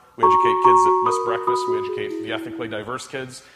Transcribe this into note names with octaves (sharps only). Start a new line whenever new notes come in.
F#4 A#5 C#6
F#4
F#4 A#5 C#6
F#4
A#4 B5 D#6
F#4
F#4 B5 D#6
F#4
G#4
E4
E4
E4